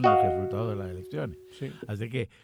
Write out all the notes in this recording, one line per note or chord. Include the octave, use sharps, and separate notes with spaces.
F#4 D#5 F5